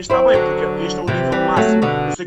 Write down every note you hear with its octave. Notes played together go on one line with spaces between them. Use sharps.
C4 E4
D3 F#3
C3 E3
E3 G3
F#3 A3
B2 D3